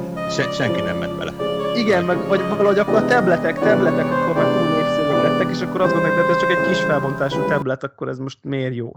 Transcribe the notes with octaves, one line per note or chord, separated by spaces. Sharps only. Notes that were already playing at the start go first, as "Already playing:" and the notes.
Already playing: C#3 F3 G#3
D#5
D5
C#3 F3 G#3
C#3 F3 G#3 D5
C#5
D5
D#5
C#3 F3 G#3 C#5
D5
D#5
D5
C3 E3 G#3 B3 D4 D#5
C#5
C3 E3 G#3 B3 D4 D5
C#5
D5
C#5
C5
C3 E3 G#3 B3 D4 D5
C3 E3 G#3 B3 D4
C#3 E3 G3 C5
C#3 E3 G3
C#3 E3 G3 B4